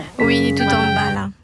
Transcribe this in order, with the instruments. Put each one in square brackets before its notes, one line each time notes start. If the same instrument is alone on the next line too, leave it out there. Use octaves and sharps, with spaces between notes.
[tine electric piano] F#2 C#3 B6
[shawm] G5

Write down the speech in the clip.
Oui, tout Voilà. en bas là.